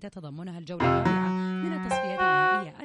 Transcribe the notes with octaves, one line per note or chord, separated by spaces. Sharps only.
F2 C3 F5
F#3
C5 G5
F#4